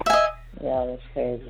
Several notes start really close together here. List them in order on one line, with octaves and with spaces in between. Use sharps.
E5 G#5 D#5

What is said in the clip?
Yeah, that's crazy.